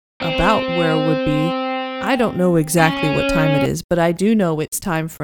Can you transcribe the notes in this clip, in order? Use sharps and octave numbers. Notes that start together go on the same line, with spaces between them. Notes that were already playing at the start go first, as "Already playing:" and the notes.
C4
C#4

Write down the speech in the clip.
about where it would be. I don't know exactly what time it is, but I do know it's time for